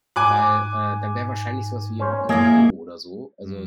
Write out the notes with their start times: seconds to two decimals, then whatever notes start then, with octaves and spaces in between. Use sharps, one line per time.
0.16 G#2 G#5 D6 F#6
2.00 C#4 C5 C#5
2.29 A#3 E4 G#4 D#5 G#5